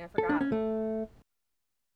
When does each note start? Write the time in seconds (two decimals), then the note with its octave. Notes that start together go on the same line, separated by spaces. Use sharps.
0.18 A4
0.29 D4
0.41 C#4
0.52 A3